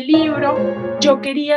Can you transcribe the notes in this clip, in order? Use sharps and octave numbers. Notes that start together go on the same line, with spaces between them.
A#2 D#5
A#2
C5
G#3 C#5
A#2
G#3